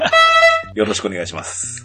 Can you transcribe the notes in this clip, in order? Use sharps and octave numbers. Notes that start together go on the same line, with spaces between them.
E5